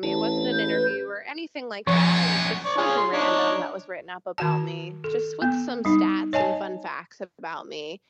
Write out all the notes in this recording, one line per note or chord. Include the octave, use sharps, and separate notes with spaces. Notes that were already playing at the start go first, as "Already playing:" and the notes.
A1 E4 A5
B4 G6
F#2 A#2 F3 B3 C4 C#5
D5 C#6
F4 G#4 C#5
C6
D4 D#4 C#5
D#3 F#4 A5
A4
B3
G3 D#4
C#5 D#5 G#5 A5